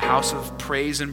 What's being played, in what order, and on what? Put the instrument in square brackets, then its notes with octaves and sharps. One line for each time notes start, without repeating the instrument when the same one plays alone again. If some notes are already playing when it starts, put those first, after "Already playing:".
[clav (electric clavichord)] C2 B2 G#4 A#4